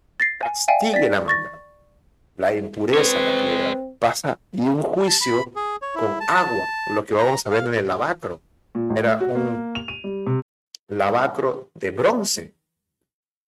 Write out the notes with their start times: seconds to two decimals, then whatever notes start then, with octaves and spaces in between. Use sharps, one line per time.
0.20 A6 A#6 C7
0.43 G#5
0.68 D5 E5 F5 G5 G#5
0.94 D5 A6 B6
1.28 C#6 A6 A#6
2.94 G#3 C4 B4 C#5
5.07 A5
5.21 B5
5.56 G#4
5.82 C#5
5.95 E4
6.20 A5
7.18 A#5
7.51 F5
8.75 A#2
8.90 A1
9.04 A2
9.21 F#4
9.35 A#3
9.75 F7
9.88 D#7
10.04 G3
10.27 C3